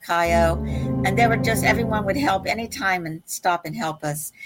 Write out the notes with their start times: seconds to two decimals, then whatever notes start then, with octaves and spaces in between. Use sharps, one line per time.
0.26 D2 C#3 A3
0.65 F#1 D#2 G#2 C3 C4